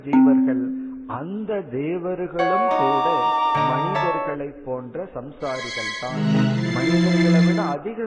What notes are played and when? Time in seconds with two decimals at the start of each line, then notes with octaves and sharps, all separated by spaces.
0.13 C4
2.39 C#5 F#5
2.71 D#4 D#5 A#5 D6
3.54 D3 D#5
3.94 C#5 E5 A5
5.38 C6 G#6 B6 C#7
6.06 C3 D#3 G#3 E5 A#5 F#6
6.47 F3 E4 A6 C7